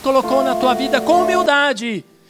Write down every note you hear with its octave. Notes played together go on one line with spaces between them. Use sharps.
A3 F4
F#4
D5
D4 F4 E5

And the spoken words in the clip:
colocou na tua vida com humildade,